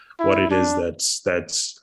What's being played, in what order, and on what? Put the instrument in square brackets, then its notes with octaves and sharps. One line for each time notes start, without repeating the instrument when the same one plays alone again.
[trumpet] E4
D4